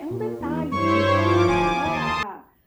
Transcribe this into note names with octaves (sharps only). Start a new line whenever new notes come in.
A#2
E2
G2 E4 C5 C#5 C#6
F3 D6
D1 G#5
D#2 A5 C6 D#6